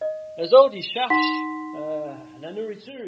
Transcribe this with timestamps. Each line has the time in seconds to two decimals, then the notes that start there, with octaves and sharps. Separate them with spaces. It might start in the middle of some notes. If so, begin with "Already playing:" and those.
0.01 D#5
1.10 D#4 F#5 C6 B6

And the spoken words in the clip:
Les autres, ils cherchent euh, la nourriture,